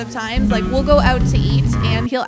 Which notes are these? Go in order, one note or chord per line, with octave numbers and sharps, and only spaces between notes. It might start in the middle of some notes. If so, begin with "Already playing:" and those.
Already playing: A#2
G#3
F#3
D#3
F#3
F#3
D#3
C#3
C#3
C#3
A#2
G#2
F#2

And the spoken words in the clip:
of times. Like, we'll go out to eat, and he'll